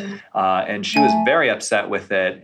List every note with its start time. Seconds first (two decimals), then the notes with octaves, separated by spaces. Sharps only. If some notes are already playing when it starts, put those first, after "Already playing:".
0.94 A3 G#5 D#7